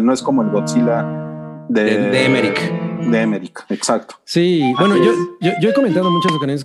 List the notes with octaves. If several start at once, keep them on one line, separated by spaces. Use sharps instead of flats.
D#3 A#3
B2 D#4 A4 A#4 D5
E3 F3 A3
E3
G5
C#6
F4
F5
C#5
D#4
C6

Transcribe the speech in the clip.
no es como el Godzilla de, De, de Emmerich. De Emmerich, exacto. Sí, bueno, yo, yo, yo he comentado en muchas ocasiones